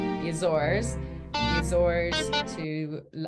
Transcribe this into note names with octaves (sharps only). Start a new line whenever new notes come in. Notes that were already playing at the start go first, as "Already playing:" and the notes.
Already playing: A2 F#3 A#3 D#4 G4
C#2 C3 E3
C2 A#2 F#3 A#3 D4
C#3 F#3 A3 C4 D#4
D4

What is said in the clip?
the Azores, the Azores to